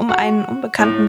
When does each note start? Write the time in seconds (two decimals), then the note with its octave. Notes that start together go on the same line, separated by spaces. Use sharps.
0.09 F#4
0.79 A2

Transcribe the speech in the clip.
um einen unbekannten